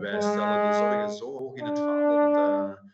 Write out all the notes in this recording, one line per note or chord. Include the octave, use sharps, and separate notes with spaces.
G#3
D4